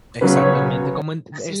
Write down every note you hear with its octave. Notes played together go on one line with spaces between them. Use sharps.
C#3 F#3 B3 B4
C#5